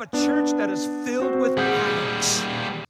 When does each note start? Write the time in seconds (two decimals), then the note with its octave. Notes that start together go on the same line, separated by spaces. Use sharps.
0.13 B3 D4
1.20 C4 F#4 C5
1.57 D#2 G3 G#4 F#5 G6